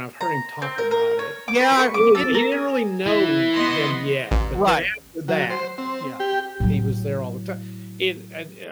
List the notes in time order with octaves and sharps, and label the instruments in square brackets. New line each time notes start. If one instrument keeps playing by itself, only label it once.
[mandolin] A#5
C4
A#4
A#4
C#5
D6
B4
C#6
D6
A4
A#4
G#4
[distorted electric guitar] E3 [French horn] E4
[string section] B3 D#5 C6
[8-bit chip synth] A1
[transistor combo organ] F#3
C5
C4
G4
[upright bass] A2 F#3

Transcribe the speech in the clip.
I've heard him talk about it. yeah, he, didn't, he didn't really know them yet, but Right. after that, yeah, he was there all the time. It, and, and